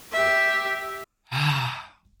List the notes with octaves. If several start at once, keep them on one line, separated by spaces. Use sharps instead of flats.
G4 E5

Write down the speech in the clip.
Ja. ah,